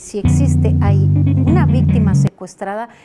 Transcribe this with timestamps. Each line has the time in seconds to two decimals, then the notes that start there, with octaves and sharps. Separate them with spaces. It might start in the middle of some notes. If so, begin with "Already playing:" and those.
0.24 F2 D3 B3 C#4
0.86 G2 D3
1.16 D4
1.26 C#4
1.37 C4
1.47 F2 D3 A3 B3
1.68 G#3 A#3
1.80 G3
1.89 F#3 G#3
2.12 C#3